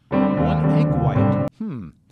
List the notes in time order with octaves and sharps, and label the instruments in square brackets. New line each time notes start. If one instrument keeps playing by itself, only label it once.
[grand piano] D3 G3 C4
[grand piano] D#2 [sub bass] D#3
[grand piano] D3 G3 C4
[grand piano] D#2 [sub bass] D3
[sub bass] C3
[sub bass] G#2 [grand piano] D3 G3 C4